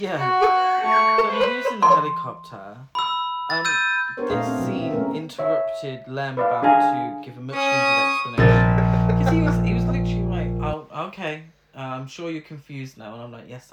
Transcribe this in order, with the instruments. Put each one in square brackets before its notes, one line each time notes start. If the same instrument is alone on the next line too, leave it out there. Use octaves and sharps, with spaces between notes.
[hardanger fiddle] F#4
A3 C#6
B4 C5
[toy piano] C6
[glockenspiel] B5 E6
A6
E6 G6 D#7
[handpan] B3 D4 G4 A#4 C5 C#5
A#2 A3 D4 D#5 F5
C4 G4
B2 E3 F#3
C#4 E5
G#3 A3 B3 C#4 A#4
[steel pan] C#5 E5
B4 D5 F5
D4 G#4 F5 G#5 A#5
[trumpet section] C#4 [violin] C#6 D#6
[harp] A#1 A#4 A6